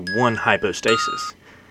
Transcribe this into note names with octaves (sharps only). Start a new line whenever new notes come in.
G#6
D#6 F6 F7